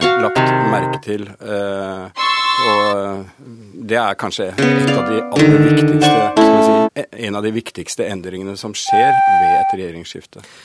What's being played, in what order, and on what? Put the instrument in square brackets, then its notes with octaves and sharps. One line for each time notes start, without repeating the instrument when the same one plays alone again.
[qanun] F#4 F5 C#6
[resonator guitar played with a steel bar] C3 D#3
[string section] C6 C#6 E6 A6
[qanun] C#3 B3
D5 F5
D3 D#3
[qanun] C5 D5 C#6 [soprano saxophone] F#5
[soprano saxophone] A3 [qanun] C#4 E4
[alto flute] G5